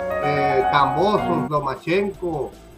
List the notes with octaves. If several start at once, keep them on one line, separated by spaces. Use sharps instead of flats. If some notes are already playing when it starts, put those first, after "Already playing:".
Already playing: F#2 F#3 C#5 F5
D#5
F#5
F#5
G#5
F#5
B2 F#3 A#3 F5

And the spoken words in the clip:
eh, Cambosos, Lomachenko,